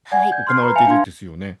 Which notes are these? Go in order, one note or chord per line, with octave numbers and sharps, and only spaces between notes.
D5 F#5 G#5 G#6
G6 G#6
C6 F6 C7
B4 A#5 B5
E5 F5 G#5 A5 C#7 F7
D4 F5 C6 G#6